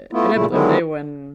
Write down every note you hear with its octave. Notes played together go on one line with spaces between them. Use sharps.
A3 B3 E4 F4
A#2 C#3 A3 E4
D3 D#3 F#3 G#3 B3 E4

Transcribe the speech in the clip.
Elevbedrift er jo en